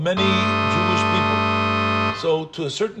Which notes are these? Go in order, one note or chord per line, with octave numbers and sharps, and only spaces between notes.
G2 A3 C6 D#6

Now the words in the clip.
many Jewish people. So to a certain